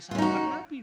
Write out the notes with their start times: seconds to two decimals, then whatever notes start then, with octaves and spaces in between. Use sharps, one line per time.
0.11 F4
0.15 C#4
0.18 D#4
0.22 F#4